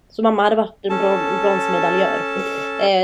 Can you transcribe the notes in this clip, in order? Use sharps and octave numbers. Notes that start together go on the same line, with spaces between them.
C#4 A4 A5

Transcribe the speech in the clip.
Så mamma hade varit en bron- bronsmedaljör. Okej.